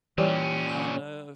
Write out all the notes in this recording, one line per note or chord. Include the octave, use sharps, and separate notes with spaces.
A#2 E3 G3 C#4 C#5 D5